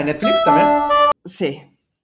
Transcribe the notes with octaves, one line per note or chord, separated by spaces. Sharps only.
E5
D4
D5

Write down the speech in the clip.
¿En Netflix también? Sí.